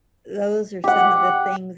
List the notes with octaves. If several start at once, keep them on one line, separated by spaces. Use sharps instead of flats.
G4 F#5